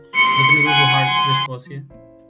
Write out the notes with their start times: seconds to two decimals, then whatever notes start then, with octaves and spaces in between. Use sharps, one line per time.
0.15 C6 C#7
0.66 F#5 G#5
1.06 C6